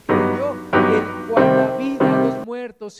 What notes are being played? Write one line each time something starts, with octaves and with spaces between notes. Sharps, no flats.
G2 F#3 B3 D#4 G4
G2 F#3 B3 D#4 G4
C3 D#3 G3 C4
C3 D#3 G3 C4